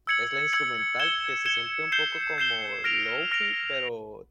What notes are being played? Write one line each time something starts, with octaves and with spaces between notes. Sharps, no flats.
E6 G#6 C#7 F#7
E6 G#6 C#7 F#7
G#6 C#7 E7 G7
G#6 C#7 E7 G7
G6 C7 E7 G7
G6 C7 E7 G7
F6 A#6 D7 F7
F6 A#6 D7 F7